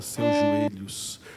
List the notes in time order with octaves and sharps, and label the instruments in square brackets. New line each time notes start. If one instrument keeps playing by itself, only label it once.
[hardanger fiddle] D4